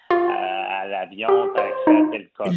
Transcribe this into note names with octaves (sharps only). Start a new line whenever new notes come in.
F4
G4
C5
D#4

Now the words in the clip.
euh, à l'avion, t'as accès à tel commerce.